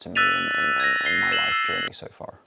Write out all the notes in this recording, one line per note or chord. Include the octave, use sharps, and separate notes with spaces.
E6 F#6 A6 B6 D#7 F7
G#6 A#6
C7 G7
A#6 E7 F#7
E6